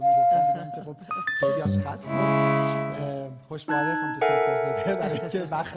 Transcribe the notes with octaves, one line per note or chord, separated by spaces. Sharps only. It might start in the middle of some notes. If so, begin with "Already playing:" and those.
F5
D#6
A6
C#5
G2
C#3 G#3 E4
D#4 A5 F#6 G#6
A4 A#4 E5 F#5 G#5